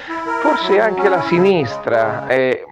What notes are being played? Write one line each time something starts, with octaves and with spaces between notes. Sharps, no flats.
E4
A#4
E4
F#3
F#3
C#4
E4
C#3
C#3
G#3
G#3
C#3